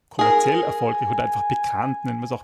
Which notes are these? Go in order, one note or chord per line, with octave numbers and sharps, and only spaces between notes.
G#4 A#4 G#5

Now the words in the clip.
kommerziell erfolgreich oder einfach bekannt, nennen wir es auch